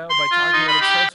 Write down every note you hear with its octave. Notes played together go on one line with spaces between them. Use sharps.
C6
F4
D#4
B5
G4